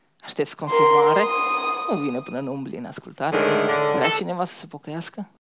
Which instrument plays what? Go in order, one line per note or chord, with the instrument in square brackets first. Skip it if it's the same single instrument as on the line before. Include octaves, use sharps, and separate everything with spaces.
[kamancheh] A#4 C6
D#6
[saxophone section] A2 D3 D#3 G#3
D3
A4